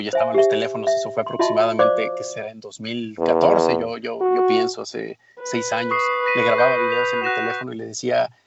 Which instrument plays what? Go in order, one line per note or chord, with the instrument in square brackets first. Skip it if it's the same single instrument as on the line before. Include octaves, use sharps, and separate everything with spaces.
[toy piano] C5 E5 G#5
G4 E5
E5
C6
F4 F#4 D#5 E5 A5 C6
C5 D5 F5 C#6 D6
[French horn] E2
F#4
[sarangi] B4
[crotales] C#6 D#6 C7
A#6 B6 D#7
G6
B6 F7
[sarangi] F#4 [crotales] F#6 A#6 E7